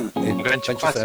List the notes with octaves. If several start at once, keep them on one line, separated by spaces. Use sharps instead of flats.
F#3 A#3 C#4 F4 G#4
C#5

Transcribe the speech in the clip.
eh, Pancho